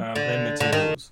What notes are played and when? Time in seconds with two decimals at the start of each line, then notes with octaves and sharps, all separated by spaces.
0.15 D3
0.60 D3
0.73 D#3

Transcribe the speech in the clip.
Um, then materials.